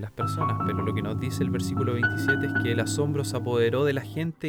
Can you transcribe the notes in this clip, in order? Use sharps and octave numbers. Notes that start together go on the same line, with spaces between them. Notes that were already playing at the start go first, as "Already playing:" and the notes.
G#1 E6
C#6
F#2 F#3 E6
C#6
G#1
F#2 F#3
G#2 E6
F#6
E3 C#4
F#6
G#2 F#6